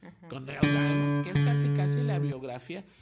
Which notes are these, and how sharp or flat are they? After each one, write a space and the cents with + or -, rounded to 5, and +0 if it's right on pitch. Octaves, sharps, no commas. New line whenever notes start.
D3 -35
D3 -45